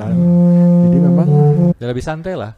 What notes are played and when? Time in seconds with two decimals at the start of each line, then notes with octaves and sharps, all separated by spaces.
0.05 F3
1.24 D3
1.54 F3